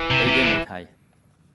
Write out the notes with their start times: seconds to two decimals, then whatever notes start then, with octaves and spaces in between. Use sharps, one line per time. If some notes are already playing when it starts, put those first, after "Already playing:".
Already playing: E3
0.10 C3
0.27 C3
0.44 D3